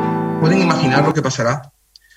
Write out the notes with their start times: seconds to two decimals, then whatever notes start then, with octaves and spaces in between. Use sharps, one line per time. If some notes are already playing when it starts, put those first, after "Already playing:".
Already playing: A2 E3 G3 B3 A5
0.42 E3 A3 C4
0.83 G5
0.94 D3 G3 G#5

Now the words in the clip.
Pueden imaginar lo que pasará.